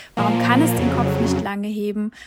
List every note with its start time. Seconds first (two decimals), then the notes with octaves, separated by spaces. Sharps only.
0.17 A#2 F3 A#3
0.78 F2 C#3 F#3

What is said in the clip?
Warum kann es den Kopf nicht lange heben?